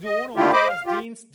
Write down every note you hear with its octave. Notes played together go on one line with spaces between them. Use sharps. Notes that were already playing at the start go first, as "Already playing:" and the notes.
D#5
D3 D#3 A3 E4 F4 G4
C5 D#5 B5 D6
F5
F4 G4